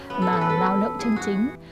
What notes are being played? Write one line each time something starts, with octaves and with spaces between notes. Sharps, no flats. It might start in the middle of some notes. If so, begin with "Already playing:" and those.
Already playing: C#4
B3
A4
A4
B4
A4
G#4
F#4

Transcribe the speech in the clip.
mà lao động chân chính.